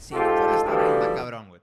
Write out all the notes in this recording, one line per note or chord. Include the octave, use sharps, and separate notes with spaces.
G#2 F4 G4 A4
D2 E3 F3 G3 G4 A4